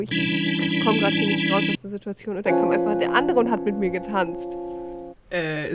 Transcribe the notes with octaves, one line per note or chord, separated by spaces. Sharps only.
E3 G3 C#4 D4 E4
F3 C#4 B4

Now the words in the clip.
ich komme gerade hier nicht raus aus der Situation. Und dann kam einfach der andere und hat mit mir getanzt Äh,